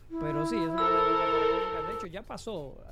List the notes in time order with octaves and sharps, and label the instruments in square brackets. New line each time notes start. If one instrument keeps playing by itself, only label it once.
[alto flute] E4
[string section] A4 A#4 C5 [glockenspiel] E6